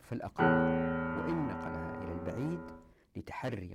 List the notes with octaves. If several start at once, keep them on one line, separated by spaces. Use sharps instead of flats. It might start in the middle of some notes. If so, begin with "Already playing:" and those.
E2 A2 F#6